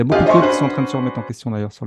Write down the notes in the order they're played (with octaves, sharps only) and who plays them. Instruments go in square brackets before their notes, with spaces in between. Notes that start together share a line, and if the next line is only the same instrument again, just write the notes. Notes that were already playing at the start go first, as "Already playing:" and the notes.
[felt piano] D4 F4 G4 G#4 D#5 F5
C5 D#5 E5 G#5 C6 C#6
C#4 D4 F#4 B4 C5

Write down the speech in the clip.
a beaucoup de clubs qui sont en train de se remettre en question d'ailleurs sur